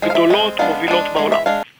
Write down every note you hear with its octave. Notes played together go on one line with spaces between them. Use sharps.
F3 G#3
F5
E5
G#3 C4
G#3 B3 D4 F5
G#3 D4
E3 G#3
E5
G#3 D4 F5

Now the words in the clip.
גדולות, מובילות בעולם.